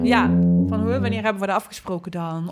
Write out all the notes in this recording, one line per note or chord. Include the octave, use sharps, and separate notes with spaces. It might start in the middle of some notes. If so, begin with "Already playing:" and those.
Already playing: E2
F2
F#2
G2